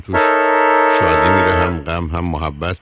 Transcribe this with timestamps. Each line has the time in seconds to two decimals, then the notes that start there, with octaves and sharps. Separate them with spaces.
0.14 D#4 A4 A#4 C#5 E5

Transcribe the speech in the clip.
توش شادی میره هم غم هم محبت